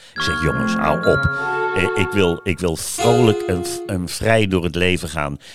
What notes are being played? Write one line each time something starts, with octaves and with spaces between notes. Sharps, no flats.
D#2 C#6 F6 G#6
F3 A3 C4
C#3 F6
F#4 A4
F4 F#4 G#4